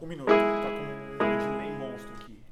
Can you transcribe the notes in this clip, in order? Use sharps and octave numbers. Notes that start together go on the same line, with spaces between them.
G#3 E4 G#4
G#3 E4 G#4